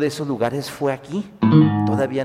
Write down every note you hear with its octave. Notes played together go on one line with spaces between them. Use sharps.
A2
D#3
G#2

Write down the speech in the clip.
de esos lugares fue aquí. Todavía